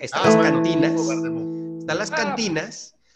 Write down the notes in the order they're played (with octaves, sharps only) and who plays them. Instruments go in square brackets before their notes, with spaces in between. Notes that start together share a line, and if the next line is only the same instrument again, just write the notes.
[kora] E3 A3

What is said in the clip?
Están Ah, las bueno, cantinas, Mo. están las Ah. cantinas,